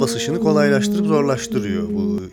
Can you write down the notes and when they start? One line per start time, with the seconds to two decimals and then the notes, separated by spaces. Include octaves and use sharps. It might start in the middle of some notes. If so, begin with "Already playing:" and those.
Already playing: A#3
0.42 G#3
1.16 A#3
1.52 G#3
1.88 G#3